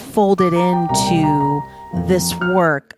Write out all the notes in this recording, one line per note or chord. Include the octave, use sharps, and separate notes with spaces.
D6
A#5
G5
C2 C3 G3 A#3 A#5
G5
A#5
A#5
F2 F3 A#3
F6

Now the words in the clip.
folded into this work